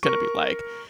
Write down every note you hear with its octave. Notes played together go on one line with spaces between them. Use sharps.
A#4 C#6